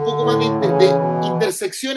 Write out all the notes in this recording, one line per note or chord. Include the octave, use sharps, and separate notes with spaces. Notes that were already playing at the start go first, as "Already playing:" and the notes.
Already playing: D3
A2
C#3 E3
B2
E3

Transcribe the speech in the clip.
poco más de, de intersección